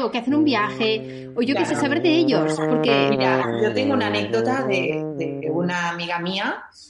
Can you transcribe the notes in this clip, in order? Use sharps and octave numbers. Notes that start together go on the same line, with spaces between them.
A#2
C3
A#2
A#2
C3
D#3
D#3
C#3
C3
A#2
G#2
A#2
C3
D#3
C#3
C#3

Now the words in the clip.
o que hacen un viaje, o yo qué sé, saber de ellos, porque... Mira, yo tengo una anécdota de, de una amiga mía